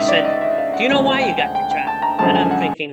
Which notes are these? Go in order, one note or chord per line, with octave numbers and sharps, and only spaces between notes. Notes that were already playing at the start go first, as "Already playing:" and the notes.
Already playing: C#2 C3 D#3 D#5 E5
D5
D#5
E5
F5
F#5
D2 C3 F3 G#3
G#5
G5
F#5
G5
G5
A5
A#5
F#2 D3 F3 G#3 A5
G#5
F#5